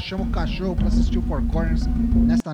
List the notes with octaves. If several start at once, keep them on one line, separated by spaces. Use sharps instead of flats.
A#3
G#3
F#3
A#3
G#3
A#3
B3
B3
A#3
G#3
A#3
B3
A#3
A#3